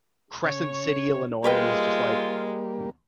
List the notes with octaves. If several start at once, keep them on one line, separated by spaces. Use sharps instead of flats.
C#3 C#5
C3 G3 G#3 A#3 F4 A#4 B4 G5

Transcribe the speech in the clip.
Crescent City, Illinois, and he's just like